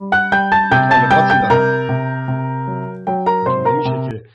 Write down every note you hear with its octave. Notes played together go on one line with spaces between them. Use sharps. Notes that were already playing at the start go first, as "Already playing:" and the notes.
Already playing: G3
F#5 F#6
G3 G5 G6
A5 A6
C3 G5 G6
A5 A6
G3 G5 G6
G5 G6
C3 A#4 A#5
C3
C3
F#3
F#3 G5
A#4 A#5
C3 C5 C6
A#4 A#5
C3